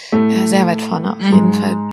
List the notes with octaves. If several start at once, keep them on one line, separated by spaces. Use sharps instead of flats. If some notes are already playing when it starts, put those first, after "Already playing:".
A2 A3
G#2 G#3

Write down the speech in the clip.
äh, sehr weit vorne, auf mhm. jeden Fall.